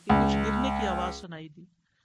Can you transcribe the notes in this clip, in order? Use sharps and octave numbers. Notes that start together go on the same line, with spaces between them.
C#2